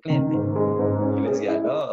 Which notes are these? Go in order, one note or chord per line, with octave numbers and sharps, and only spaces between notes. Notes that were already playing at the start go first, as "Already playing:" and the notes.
D#3
G#2
G#3
G#2
C#4
G#4
E4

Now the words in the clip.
cliente? Y yo le decía, no,